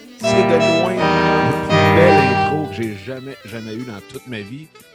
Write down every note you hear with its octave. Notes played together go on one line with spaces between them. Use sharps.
A#2 G3 E5
E5
E2 D#3 G3 D#5
G2 D#3 G3 D#5
G4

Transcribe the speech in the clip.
c'est de loin le plus bel intro que j'ai jamais, jamais eu dans toute ma vie.